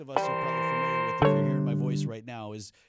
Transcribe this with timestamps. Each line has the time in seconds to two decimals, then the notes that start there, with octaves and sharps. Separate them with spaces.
0.16 E3 G3 A#4 C5
1.22 D3 G3 A3 C#5